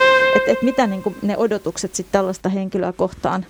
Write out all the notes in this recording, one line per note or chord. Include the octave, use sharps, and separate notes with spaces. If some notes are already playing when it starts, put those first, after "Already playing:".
Already playing: C5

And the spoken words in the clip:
Että et mitä niin kuin ne odotukset sitten tällaista henkilöä kohtaan